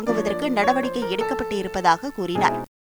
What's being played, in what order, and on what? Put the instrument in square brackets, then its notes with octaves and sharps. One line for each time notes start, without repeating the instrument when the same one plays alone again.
[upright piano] F3 A#3 D4 D5
C#5
D5
C#5
C5
A#4
A4
B2 G#3 C4 D#4 G#4
E4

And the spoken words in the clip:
வாங்குவதற்கு நடவடிக்கை எடுக்கப்பட்டு இருப்பதாக கூறினார்.